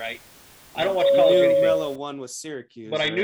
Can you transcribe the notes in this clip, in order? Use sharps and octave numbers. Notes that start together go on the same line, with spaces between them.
C#5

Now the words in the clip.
Right. I don't watch You college knew anything. Melo won with Syracuse, but I knew.